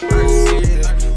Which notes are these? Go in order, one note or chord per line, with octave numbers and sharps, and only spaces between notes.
F4
G#4
F4